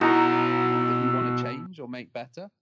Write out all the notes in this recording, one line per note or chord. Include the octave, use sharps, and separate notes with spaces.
B2 D#4 E4 F#4 G#4 A5 A#5 E6